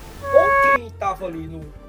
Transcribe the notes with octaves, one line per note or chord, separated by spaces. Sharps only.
C#5